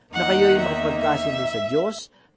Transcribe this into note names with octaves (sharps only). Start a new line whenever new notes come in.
E2 D#3 A#3 D#4 F#5
E5
E5